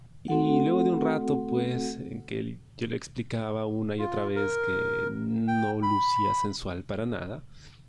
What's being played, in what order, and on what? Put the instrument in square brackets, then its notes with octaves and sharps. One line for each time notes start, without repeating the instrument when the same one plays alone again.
[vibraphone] A3 C4 F#4 A4 F#5
[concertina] F4
A#4
G5
B5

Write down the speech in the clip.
Y luego de un rato, pues, en que yo le explicaba una y otra vez que no lucía sensual para nada,